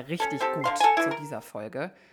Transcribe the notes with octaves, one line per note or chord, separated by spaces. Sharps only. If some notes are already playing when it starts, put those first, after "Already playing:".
C#4 A4
C4 G4 A4
D3 F5 C6
A4 G#5
E3 E4
A#4